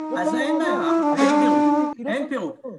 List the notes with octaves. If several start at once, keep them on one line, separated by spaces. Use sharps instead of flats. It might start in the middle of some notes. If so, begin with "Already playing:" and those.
Already playing: D#4
F4
E4
D4
C#4
D4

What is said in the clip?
לא אז אין. בעיה, אין פירוק, כאילו לא אין פירוק.